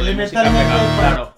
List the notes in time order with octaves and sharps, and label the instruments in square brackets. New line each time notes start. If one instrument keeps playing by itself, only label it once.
[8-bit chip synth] A#2 D#3 [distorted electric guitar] E5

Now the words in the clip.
de música pegado, para, claro.